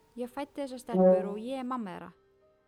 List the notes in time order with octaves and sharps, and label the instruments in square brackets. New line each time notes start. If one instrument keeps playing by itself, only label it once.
[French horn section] F#3